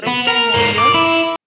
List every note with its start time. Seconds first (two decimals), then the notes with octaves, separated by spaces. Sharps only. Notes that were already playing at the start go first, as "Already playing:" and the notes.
0.07 B3
0.27 A#4
0.54 G#2 A#3
0.78 D5
0.94 E4